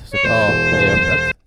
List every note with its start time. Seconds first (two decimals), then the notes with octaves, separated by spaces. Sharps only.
0.14 C#5
0.24 E1 C5
0.48 E1
0.72 E1
0.96 E1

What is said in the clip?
såklart. ja. är Mm. öppet.